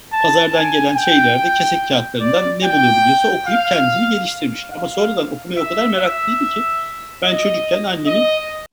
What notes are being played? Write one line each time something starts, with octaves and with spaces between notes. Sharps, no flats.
A5
G#5
G5
D5
G5
F5
F5
E5
E5
D#5
D#5